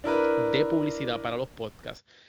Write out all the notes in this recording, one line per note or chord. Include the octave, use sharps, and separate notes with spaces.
D4 E4 A#4 B4